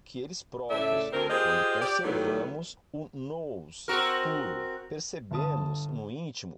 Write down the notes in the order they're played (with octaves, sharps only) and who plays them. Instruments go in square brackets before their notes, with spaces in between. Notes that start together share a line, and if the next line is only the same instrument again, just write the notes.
[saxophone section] A2 C#3 A3 D5 E5
D2 D3 C4 A#4
F4 G4 G#4 C5 D#5
G4 D5
D#3 E3 F#3 G3 A3 B3
[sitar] C4 F#4 A#4
[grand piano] G1 A5 D#6 [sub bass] D3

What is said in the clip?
que eles próprios, quando conservamos o nous puro. Percebemos no íntimo